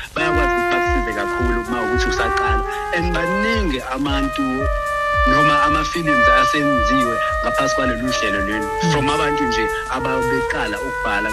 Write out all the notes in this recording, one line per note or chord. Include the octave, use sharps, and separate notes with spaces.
F4
F4
F#4
G4
G#4
C5
D#5
D5
D5
D5
D#5
D5
A4
A4
A#4
B4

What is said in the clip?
Bayakwazi ukuthi bakusize kakhulu uma ukuthi usaqala. And baningi abantu noma ama-films asenziwe ngaphasi kwalolu hlelo lelu from abantu nje ababeqala ukubhala